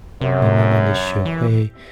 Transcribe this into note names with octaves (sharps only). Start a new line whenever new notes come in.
F#2 C3
E3